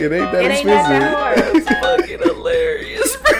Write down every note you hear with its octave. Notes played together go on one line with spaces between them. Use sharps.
F#4 C5 D#5
C6
F#4 A4 D#5 A5
F#5
G#5
G#4 C5 D#5
D#4 F#4 C5 G#5
F#5